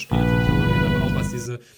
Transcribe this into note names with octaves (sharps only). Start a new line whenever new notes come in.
A#1 B4
G1 E2